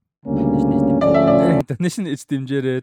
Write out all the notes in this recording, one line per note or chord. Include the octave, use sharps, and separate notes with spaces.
D2 C#3 G3 A#3 C#4
D2 D3 F3 A3 C#4 D5
E5
D5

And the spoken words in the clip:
Donation хийж дэмжээрэй. э, donation эз дэмжээрэй.